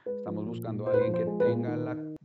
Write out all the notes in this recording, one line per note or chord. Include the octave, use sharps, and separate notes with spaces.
G#3 B4
F3
A#2
A#2
A#2 C5
B4
C5
F3
C5
G#3
B4
A#2
D#3
D#3